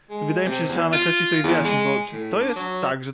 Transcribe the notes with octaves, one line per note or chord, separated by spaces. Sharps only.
G#3
C3
E2
F4
E2
G#3
A2
D4
F#3